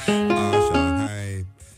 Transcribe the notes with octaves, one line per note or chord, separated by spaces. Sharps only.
G#3
F4
G#4
C#4